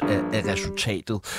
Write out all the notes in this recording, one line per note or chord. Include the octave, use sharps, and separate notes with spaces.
A#1 G2 F3
G3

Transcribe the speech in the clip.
af, af resultatet.